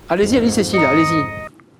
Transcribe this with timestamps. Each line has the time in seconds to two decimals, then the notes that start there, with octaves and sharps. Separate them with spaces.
0.23 F2 G#2
0.74 D#5 A#5 C#7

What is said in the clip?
Allez-y, allez Cécile, allez-y.